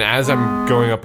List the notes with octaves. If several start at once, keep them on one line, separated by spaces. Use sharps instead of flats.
G#3 B3